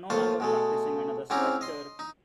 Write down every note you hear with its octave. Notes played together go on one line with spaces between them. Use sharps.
D#2 A3 F4 C5 C#6
B2 G#3 A3
G#2 C4 C#4 E4 G4 A#5
D#5 C6
D#4